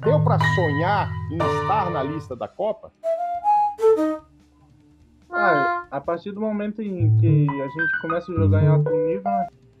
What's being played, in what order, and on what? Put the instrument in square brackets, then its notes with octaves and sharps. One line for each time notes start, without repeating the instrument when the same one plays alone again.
[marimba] F#2 A2 D#3
[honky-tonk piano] B5 A#6
[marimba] F#2
[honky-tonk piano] D3 D5 A#5
[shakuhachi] E5
F5
G#5
A4
D#4
[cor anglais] F4
[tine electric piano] A2
D3
B5
G6
F#6
D#6
G2
D3
B4
F5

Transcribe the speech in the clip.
Deu para sonhar em estar na lista da Copa? Ah, a partir do momento em que a gente começa a jogar em alto nível, né?